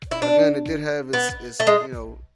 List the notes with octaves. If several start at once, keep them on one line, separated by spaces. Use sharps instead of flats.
E4
D4
B3
A3
G#3